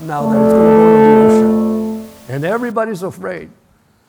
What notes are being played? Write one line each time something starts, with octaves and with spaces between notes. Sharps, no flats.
F2 A3 D5